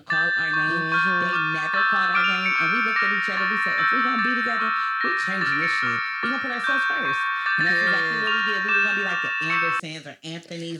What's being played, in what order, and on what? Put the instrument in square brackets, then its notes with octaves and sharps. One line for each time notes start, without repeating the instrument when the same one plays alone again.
[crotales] D6 G6 A6
C#6 G6
C#6 F6 G6
D6 F6
C#6 E6 G6 A6
D6 F6 D7
F7
D7
C#7
C#6 G6
D6 F6 A#6
C#6 F6 A6
C#6 E6 G6 A6
D6 G6 A6
C#6 F6
D6 F6 A#6
D6 F6 A6
D7
C#7
D6 F6
D6 F6 A6
C#6 G6
C#6 G6
D6 G6 A6
A6
A#6
D6 F6 A6
C#6 F6 F7
D6 G6 E7
D6 F6
C#6 E6 G6 C#7